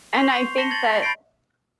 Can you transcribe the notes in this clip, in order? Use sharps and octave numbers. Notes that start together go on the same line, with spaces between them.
C6 C#6 G6 C7 F7
A5 A#6 B6 C#7 G7
G#6 A6 F#7
B5 G6 A6 C7 D7